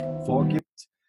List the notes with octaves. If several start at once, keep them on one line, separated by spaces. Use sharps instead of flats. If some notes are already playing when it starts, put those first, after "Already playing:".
Already playing: D#3 B3 C5 E5
D#3 G3 B3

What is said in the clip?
vorgibt,